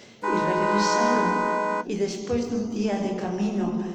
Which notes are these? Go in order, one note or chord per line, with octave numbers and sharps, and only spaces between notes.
G#3 D#4 B4